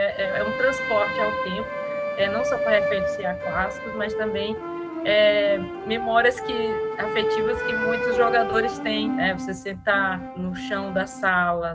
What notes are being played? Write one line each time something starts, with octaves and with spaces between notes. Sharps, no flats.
C5
D5
C5
C5
A4
F4
E4
D4
F4
G4
A4
A4
B4
G4
D4
C4
C4
C4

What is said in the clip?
é, é um transporte ao tempo, é, não só para referenciar clássicos, mas também é, memórias que afetivas que muitos jogadores têm. É, você sentar no chão da sala,